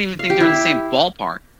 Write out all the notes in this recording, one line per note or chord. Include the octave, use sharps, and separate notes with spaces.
F5
G4
E4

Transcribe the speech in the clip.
even think they're in the same ballpark.